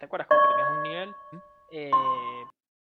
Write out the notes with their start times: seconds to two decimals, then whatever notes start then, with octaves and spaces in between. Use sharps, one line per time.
0.31 D5 C#6
1.93 C6